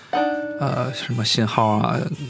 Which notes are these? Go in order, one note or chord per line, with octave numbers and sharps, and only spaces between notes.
D4 D#4 F#5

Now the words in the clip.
呃，什么信号啊，